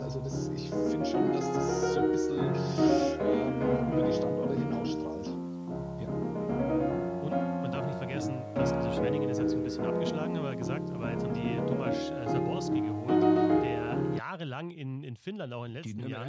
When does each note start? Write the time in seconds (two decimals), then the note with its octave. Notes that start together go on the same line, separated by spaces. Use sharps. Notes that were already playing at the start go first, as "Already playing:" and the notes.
Already playing: C#2 B2
0.31 D#2 C#3 F3
0.72 D#2 D#3 G#3 B3
0.86 A#3
1.00 C#4 F4
1.13 F2 C#3 F3 D#4 F#4
1.27 F4 G#4
1.41 F4 G#4
1.54 C#2 C#3 F3 F4 G#4
1.69 F#4 A#4
1.82 F#4 A#4
1.96 D#2 D#3 F#4 A#4
2.37 F#2 C#3 F3
2.78 D#2 D#3 D#4 F#4
2.89 C#4 F4
2.99 C#4 F4
3.20 D#2 D#3 G#3 B3
3.33 A#3
3.47 A#3
3.61 C#2 B2 G#3 B3
3.71 A#3
3.82 A#3
3.92 B3 D#4
4.02 G#2 F3 G#3 B3
4.43 D#2 C#3 F3 A#3
4.57 A#3
4.70 A#3
4.84 D#2 D#3 A#3
5.26 F2 F3
5.67 C#2 C#3 F3
6.08 D#2 C#3 F3 G#3
6.22 A#3
6.35 G#3
6.49 C#2 B2 A#3
6.59 A#3 C#4
6.69 B3 D#4
6.80 C#4 F4
6.90 F#2 F3
7.31 F2 F3 C#4 F4
7.73 F#2 F3
8.14 G#2 D#3
8.56 C#2 C#3 F3 A#3 C#4
8.97 G#2 D#3 G#3 B3
9.38 D#2 D#3
9.79 F#2 F3 G#3 B3
9.92 G#3 B3
10.06 A#3
10.20 F2 F3 G#3
10.61 D#2 C#3 F3
11.02 C#2 C#3 F3 A#3
11.16 G#3
11.30 A#3
11.43 D#2 C#3 F3 A#3
11.58 G#3 B3
11.71 A#3 C#4
11.85 D#2 D#3 C#4 F4
12.26 D#2 C#3 F3 F4 G#4
12.67 G#2 D#3
13.08 G#2 F3 D#4 F#4
13.22 D#4 F#4
13.36 D#4 F#4
13.49 D#2 D#3 F4 G#4
13.91 D#2 C#3 F3